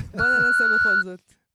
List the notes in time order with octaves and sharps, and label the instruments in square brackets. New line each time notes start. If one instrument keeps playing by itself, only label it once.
[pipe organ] F6 F#6